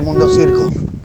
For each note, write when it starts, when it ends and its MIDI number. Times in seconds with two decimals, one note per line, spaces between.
0.14 0.65 66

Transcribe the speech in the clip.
Mundo Circo.